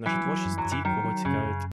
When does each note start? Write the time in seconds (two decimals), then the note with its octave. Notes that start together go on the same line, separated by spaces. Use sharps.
0.06 E3 F#3
0.25 F#3
0.45 F#2
0.58 F#3
0.65 F#2
0.71 E3
0.85 D#3 F#3
1.05 F#3
1.25 F#2 C#3
1.45 F#2